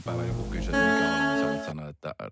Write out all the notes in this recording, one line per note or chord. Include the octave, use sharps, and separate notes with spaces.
A#2
G#1
A3 C#4